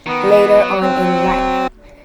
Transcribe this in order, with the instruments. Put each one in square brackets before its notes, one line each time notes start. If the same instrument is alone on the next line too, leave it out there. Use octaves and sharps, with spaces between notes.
[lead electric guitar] D#3 [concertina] B3
[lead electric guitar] E3
F#3
[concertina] C4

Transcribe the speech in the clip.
later on in life.